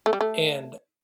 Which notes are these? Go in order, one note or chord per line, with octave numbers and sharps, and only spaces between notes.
A3
G3
A3